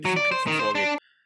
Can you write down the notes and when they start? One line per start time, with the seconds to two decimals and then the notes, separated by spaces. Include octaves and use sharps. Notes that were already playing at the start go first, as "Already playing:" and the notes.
0.05 F#3
0.17 D5
0.31 C5
0.47 D#3
0.59 C5
0.75 D4